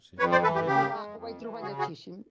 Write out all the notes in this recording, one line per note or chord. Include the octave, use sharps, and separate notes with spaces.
F2 B4 C#5
C5 D5
E3 A4 B4
G4
C#3 G4
G#3
F2
E3
C#3 F#4 G#4
F#4 G#4